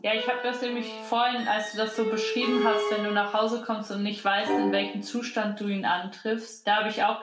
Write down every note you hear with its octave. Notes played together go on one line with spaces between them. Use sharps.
B4
A3
A#6
A4
G#4 C#6
D4 D#4 G4 B4 F#5 G5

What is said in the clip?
Ja, ich habe das nämlich vorhin, als du das so beschrieben hast, wenn du nach Hause kommst und nicht weißt, in welchem Zustand du ihn antriffst, da habe ich auch